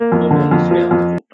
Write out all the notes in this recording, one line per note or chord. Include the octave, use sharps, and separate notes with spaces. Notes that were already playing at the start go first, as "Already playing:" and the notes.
Already playing: A#3
F2
D3
F2
F3
F2